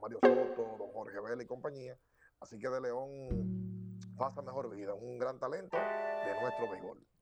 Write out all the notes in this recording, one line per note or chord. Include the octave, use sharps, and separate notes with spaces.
B3 F#4 G#4 C5
A2 F#3
G#3 F#4 G4 D5 E5 A5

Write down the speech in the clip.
Mario Soto, don Jorge Vela y compañía. Así que de León pasa mejor vida, un gran talento de nuestro béisbol.